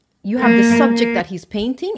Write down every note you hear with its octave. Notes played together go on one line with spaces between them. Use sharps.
A#3
A#3